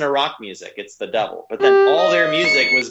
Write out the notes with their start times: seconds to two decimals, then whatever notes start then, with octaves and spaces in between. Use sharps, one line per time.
1.61 G4
2.00 D#5
2.45 C#7